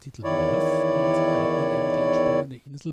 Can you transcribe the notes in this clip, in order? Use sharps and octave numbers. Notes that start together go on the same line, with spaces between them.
E2 D#3 E4 C#5 D5